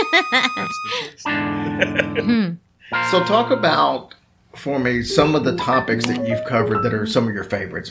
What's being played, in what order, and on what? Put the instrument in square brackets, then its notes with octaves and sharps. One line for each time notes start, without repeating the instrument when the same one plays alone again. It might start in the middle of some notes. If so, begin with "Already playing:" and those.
[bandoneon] D#6
[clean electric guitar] E2 G#2 D3 D4 A5
A#2 A#4 C5
[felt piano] G4
E7
F3
B5
A6
A#2
B3
C#5
D#5
G#4
E6
A3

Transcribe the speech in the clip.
That's the twist. Hmm. So talk about for me some of the topics that you've covered that are some of your favorites.